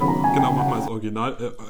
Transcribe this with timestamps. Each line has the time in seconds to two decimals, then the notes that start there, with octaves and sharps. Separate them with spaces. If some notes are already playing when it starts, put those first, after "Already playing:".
Already playing: D#2 C#3 F#3 B3 B5
0.08 A#5
0.24 G#5
0.39 G5
0.59 F#5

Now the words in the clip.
um- Genau, mach mal das Original,